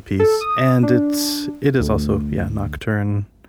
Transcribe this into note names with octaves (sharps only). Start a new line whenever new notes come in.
A4
D#6
D4
D2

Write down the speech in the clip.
piece. And it's it is also yeah nocturne.